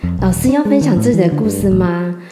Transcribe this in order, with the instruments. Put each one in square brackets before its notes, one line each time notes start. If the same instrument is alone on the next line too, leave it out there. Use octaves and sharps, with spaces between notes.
[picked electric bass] F2
B1
D#1
C#4
G#3
D#3
A2
E3
D3
G2
D#1
A1